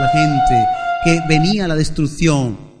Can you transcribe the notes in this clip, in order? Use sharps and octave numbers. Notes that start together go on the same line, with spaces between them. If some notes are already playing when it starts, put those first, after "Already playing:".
Already playing: F5
F#5
F5
F#5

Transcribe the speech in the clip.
la gente, que venía la destrucción,